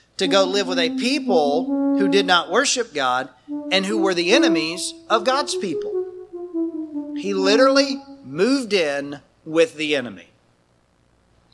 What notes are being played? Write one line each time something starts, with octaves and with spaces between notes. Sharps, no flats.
C#4
C4
C4
C4
C4
B3
C4
C#4
D4
E4
E4
F4
F4
F#4
G#4
F#4
F4
E4
D#4
D4
D4
C#4